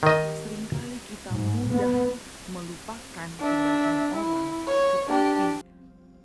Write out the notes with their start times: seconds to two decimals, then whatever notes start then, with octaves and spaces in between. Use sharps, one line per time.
0.03 D#3 D#5
1.31 G#2
1.73 B3
3.40 D4 E5
4.15 E4
4.67 C#5
5.08 D4 G4